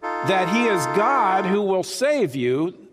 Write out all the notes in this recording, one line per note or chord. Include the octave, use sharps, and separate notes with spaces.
D#4 F4 A4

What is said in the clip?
that he is God who will save you.